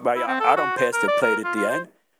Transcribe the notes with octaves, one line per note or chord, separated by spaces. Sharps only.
E4
C4
A4
F#4
C5
A#4
D5
A#4
F4
F4
C5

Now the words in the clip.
about, I don't pass the plate at the end.